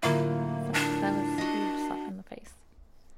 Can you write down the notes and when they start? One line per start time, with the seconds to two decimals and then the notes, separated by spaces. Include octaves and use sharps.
0.03 A2 D3 F#3 A#3 E4 F4 A#4
0.74 D4
1.38 F#4 D#5